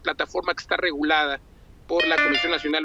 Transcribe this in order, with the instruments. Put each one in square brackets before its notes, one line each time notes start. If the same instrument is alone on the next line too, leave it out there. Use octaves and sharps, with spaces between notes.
[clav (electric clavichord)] D#5
D4
F5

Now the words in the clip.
plataforma que está regulada por la Comisión Nacional